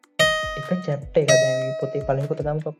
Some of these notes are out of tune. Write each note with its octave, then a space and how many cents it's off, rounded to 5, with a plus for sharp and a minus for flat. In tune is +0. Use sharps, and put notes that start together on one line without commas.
D#5 +5
D#5 +40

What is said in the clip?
එක චැප්ට එක දැම පොතේ පලින් පොත ගම